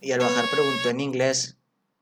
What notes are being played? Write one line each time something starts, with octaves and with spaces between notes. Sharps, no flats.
B3 C#5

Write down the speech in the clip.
y al bajar preguntó en inglés